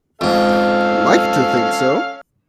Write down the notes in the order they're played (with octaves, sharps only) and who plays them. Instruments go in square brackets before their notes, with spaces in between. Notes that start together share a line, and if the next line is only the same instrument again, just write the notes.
[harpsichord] F2 G#2 [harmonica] C#4 A4 F5